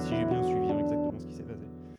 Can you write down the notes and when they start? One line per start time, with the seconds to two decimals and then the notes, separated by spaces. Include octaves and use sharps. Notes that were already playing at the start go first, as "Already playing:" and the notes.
Already playing: E2 D3 F#3
0.12 E4
0.31 F#4
0.69 D4